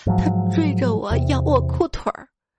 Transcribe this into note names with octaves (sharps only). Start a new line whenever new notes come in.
G#2 F3 F#3
E2 C3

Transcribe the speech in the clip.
它追着我咬我裤腿儿。